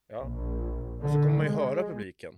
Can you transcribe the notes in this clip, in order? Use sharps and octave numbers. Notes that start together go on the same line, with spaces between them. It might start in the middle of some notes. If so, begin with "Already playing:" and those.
A#1
D3
G#3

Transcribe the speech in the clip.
ja. Och så kommer man ju höra publiken.